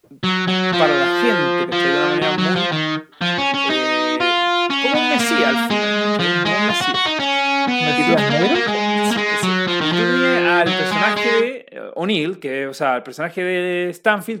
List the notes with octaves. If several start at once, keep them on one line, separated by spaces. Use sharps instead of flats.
F#3
F#3
F3
F3
F#3
F#3
F3
D#3
F3
C#4
C#4
D#4
F4
C#4
B3
A#3
G#3
F3
G#3
F4
F#4
F#4
D#4
C#4
B3
G#3
A#3
B3
A#3
G#3
A#3
G#3
F#3
F3
D#3
F3
F#3
G#3
G#3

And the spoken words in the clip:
para la gente, ¿cachai? De una manera muy eh, como un mesías al final, ¿cachai? Como un mesías. ¿Mesías tú- negro? Sí, sí. Y tú tenías al personaje de eh, O'Neill, que, o sea, el personaje de Stanfield,